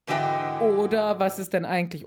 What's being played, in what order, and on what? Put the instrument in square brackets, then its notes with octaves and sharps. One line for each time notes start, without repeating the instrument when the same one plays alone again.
[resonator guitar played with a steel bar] G#2 D3 E3 F#4 D#5 G5